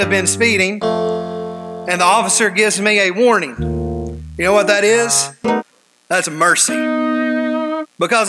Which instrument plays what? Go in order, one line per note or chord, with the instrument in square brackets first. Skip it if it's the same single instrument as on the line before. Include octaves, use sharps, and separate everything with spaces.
[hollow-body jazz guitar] G2
[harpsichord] F2 A3
[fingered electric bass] D#2 [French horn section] A2 A#3 F4
[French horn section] D#4 F#4
[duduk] C#3
[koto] G3 D#4 [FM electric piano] A3 A#4 B4 [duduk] B3
[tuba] B3 [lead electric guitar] D#4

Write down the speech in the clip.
have been speeding, and the officer gives me a warning. You know what that is? That's mercy. Because